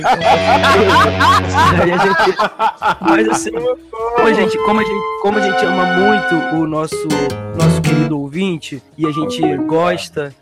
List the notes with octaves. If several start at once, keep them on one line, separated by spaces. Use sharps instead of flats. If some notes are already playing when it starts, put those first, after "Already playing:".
F#2 E5
E4
A4
C6
C4 F#5
G#4
B3 D4 G#4 C5 A5 A#5
G#2
F2 C#3 E3 F#3 C#4 A4
D3 E3 A#3 E4
D6
B3
F#4
D#4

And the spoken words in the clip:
então é surpresa. Mas assim, como a gente, como a gente, como a gente ama muito o nosso, nosso querido ouvinte, e a gente Nossa, gosta,